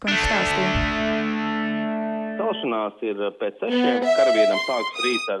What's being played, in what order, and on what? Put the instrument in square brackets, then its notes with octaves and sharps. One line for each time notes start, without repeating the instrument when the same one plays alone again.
[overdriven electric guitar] A3 D4
[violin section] B3
E5
C6
D#6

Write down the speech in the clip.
ko viņš stāstīja. Celšanās ir pēc sešiem. Karavīram sākas rīts ar